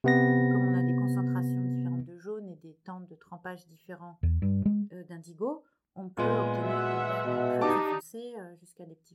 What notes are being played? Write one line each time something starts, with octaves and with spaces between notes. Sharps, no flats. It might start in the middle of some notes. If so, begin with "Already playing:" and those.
C3 B3 A#6
E2
G2
G#3
A#2 G#3 B3
F#4 E5 F#5
B2
D4 D#4 G4 A5 D6